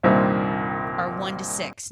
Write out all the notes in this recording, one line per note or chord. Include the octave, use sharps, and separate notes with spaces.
C2 G2 A#2 D#3 C4 E5